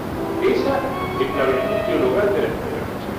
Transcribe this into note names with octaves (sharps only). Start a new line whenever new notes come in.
E4 G4
C4 C5
F#4 C#6
D#5 E5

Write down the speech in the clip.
Esa es la virtud teologal de la esperanza.